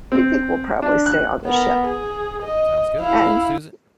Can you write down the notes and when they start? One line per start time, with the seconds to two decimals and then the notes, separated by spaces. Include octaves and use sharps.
0.12 C4
0.82 D4
1.06 F#6
1.45 B3 A#4
1.85 G#4
2.42 D#5
3.00 E4 F5